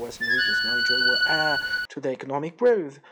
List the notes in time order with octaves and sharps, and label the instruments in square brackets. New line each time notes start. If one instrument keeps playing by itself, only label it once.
[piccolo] A6
G#6
F#6